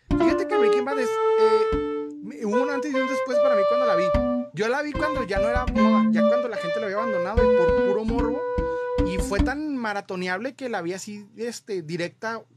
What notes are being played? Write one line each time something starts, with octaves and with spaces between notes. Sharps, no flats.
D4 F4
E4
D4
G#4
A4
D4
B4
C5
D5
B3
E4 C5
D4
B3 D5
B3
B3
A3 C5
D5
D5
C5
A3 B4
C4
B3
C4
D4 B4
E4
D4
C4
D4